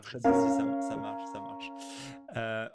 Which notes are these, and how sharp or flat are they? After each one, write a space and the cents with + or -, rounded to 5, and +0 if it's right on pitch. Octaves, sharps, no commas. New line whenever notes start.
C#4 +0 A#4 +0 F5 -25